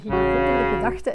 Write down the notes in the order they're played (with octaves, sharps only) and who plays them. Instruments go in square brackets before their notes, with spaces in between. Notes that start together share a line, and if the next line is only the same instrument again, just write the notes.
[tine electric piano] A1 F#4 [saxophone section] C#3